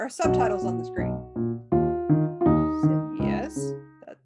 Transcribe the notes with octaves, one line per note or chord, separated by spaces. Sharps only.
B1 F#4
A#2
B1
A#2
D#2 F4
D#3
F4
D#2 D#4
D#3
C#2
C#3